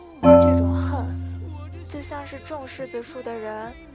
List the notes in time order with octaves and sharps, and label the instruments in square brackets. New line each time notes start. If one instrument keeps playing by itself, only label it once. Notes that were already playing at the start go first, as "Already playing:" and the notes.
[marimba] F2 F3 C4 D5 A5 E6